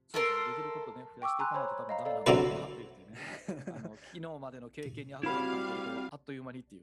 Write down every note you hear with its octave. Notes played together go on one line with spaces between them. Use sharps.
A3 A4 A#4 C6
G5 C#6 D6 E6
G#5 A#5 C6 F#6
C5 C#5 B5
D#5 F5 A#5
A4 D5 F5
D3 F#3 C4 E4 B4
G3 C4 E4 F#4 F5 B5